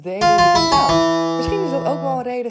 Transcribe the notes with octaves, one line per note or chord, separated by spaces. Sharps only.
F4
F4
E4
C#4
E3